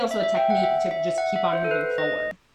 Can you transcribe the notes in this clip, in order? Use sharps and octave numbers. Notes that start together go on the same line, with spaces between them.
E5
E5
G5
F#5
E5
E5
F#5
E5
C5
A4
B4
D#5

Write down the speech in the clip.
also a technique to just keep on moving forward